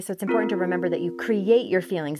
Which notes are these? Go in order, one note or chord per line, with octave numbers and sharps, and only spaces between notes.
C4 F4 A#4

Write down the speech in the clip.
So it's important to remember that you create your feelings.